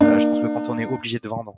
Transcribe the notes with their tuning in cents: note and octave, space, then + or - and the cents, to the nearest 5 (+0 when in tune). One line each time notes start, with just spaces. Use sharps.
A#3 +0 D4 +40